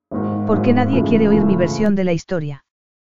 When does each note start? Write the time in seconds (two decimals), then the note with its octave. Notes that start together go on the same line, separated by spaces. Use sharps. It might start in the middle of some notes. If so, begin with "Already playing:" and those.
0.11 G#1 G#2 D#3
0.52 G#1 G#2 D#3
0.93 C#2 C#3 E3 A3
1.32 C#2 C#3 E3 A3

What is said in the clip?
¿Por qué nadie quiere oír mi versión de la historia?